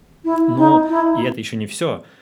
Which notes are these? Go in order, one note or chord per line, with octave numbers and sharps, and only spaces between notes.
E4
D#4
E4